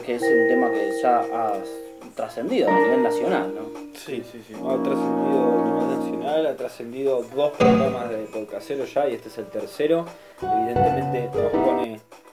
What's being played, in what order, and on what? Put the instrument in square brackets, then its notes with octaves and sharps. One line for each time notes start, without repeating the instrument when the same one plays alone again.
[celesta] E4 A#4 C5 G5 A#6
[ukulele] D4 A#4
[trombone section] F3 A#3 C#4 D#4
[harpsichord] A1 B2 F#3 E4 F#4 D#6
[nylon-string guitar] F#4 F#5
C#3 B4 F#5 A5
G#4 A#4 D5
B3 D#4 E4 G4 B4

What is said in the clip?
que es un tema que ya ha trascendido a nivel nacional, ¿no? Sí, sí, sí. Ha trascendido a nivel nacional, ha trascendido dos programas de podcastero ya y este es el tercero. Evidentemente nos pone